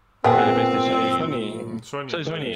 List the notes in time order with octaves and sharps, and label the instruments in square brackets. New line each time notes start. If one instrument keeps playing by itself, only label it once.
[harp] A#2 [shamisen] B3 G#4 F#5 [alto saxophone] C4 [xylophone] G5